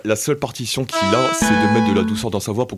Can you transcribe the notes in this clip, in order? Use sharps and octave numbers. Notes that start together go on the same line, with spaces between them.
E4
A3 B4 G#5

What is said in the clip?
la seule partition qu'il a, c'est de mettre de la douceur dans sa voix pour